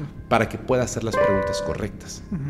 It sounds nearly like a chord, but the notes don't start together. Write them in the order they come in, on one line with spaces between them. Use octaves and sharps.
C5 D5 B4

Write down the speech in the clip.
para que pueda hacer las preguntas correctas,